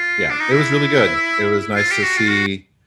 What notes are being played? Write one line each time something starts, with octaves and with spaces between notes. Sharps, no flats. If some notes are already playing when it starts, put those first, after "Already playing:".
Already playing: F4
D4
D#4
E4
F4
G4
F#4
F4
F#4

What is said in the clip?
yeah, it was really good. It was nice to see